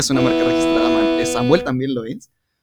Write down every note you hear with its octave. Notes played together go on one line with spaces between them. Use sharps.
B3 E4